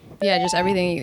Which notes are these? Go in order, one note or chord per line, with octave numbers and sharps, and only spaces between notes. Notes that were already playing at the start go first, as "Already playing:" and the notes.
D5
F#5
A5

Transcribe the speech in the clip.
yeah, just everything